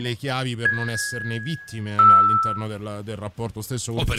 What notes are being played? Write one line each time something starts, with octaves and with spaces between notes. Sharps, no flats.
G#6
E6